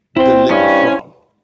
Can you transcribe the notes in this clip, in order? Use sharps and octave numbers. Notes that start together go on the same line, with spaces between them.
C4 E4 C5
G2 C#4